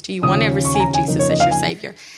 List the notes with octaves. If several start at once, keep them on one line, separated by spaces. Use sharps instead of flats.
D#2 C#3 F3 C#4 D#6
C#6
G#5
A#5
G#5
F2 C#3 A#3 D#4
C#5
D#5
F5
G#5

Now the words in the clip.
Do you want to receive Jesus as your Savior?